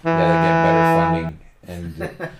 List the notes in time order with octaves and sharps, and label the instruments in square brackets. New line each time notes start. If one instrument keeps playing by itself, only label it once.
[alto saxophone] E3